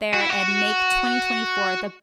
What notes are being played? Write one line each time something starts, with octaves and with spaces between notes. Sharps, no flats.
F#4
E4
F#4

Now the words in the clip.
there and make 2024 the